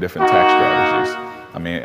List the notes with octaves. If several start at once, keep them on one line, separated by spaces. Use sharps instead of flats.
A#3 D#4 F#4